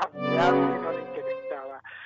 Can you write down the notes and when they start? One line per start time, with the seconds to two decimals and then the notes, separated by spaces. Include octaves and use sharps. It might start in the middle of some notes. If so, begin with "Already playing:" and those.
0.14 C#3 F#3 B3 D5
0.84 C5
1.21 C5